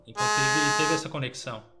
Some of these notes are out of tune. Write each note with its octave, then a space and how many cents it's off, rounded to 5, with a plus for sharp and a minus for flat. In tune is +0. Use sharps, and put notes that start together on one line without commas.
G#3 +30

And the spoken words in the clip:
Então teve, teve essa conexão.